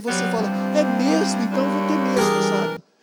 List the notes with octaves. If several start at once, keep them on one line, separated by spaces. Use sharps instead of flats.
C3 F#3 G3 B3
G2 C3 F3 G3 C4
D#2 C#3 D4
E3 D4 G4 G#4 A#4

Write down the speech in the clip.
você fala, é mesmo, então vou ter mesmo, sabe?